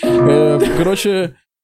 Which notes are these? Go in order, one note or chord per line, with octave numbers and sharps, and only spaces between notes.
B3 D4 F4 D#5
D6
D4 F#4